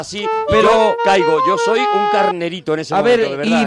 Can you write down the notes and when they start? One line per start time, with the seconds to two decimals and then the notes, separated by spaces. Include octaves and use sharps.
0.21 A4
0.47 D5
0.54 C#5
0.63 C5
0.71 B4
0.79 A#4
0.98 A#4
1.19 A#4
1.37 C5
1.57 A#4
1.75 G#4